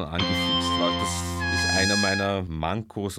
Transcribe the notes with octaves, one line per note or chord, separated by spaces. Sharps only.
F2 C4 C6
G#5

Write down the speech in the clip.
angefixt war. Das ist einer meiner Mankos